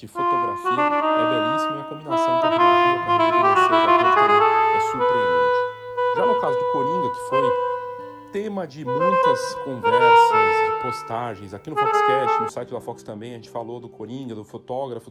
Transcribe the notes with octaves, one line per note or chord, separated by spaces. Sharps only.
F4
F#4
D4
D4
D#4
E4
D#4
E4
F4
F4
E4
F4
G4
F#4
E4
F4
F4
F#4
G#4
G#4
A4
B4
B4
A#4
B4
B4
C5
B4
B4
C5
C5
B4
A#4
B4
A#4
A4
G#4
A4
G#4
A4